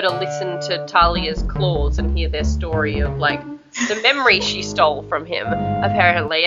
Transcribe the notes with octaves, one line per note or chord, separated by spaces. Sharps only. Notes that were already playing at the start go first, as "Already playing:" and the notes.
D3
A1
F#3
F#1
D3
B1
C#2
D2
G#2
C#2
C#3
D4
G#1
G1 G#2 F5